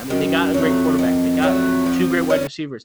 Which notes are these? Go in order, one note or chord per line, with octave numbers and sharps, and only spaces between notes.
F#2 D#3
F2 F#3 A3
D#3
F#3 A3
F3
C#4